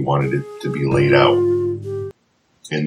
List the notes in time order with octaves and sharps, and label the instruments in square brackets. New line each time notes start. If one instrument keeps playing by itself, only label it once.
[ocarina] G#4
[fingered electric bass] G#2 D3 G3 [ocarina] F4
[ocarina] G4